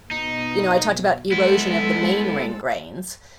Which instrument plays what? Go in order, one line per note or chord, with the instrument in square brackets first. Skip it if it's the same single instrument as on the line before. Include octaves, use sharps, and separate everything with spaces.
[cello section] B2 [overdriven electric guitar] D#4
[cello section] G#3 A4 [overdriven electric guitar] B3 E4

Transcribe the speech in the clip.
you know, I talked about erosion of the main ring grains.